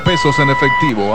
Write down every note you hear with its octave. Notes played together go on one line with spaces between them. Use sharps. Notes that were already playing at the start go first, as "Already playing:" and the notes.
B5